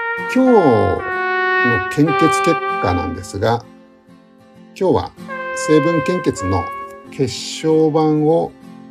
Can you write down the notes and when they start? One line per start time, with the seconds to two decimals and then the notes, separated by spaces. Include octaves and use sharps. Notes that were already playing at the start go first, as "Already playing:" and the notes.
Already playing: A#4
0.47 F4
1.00 F#4
2.07 G4
2.61 G4
5.30 C5
6.38 C#5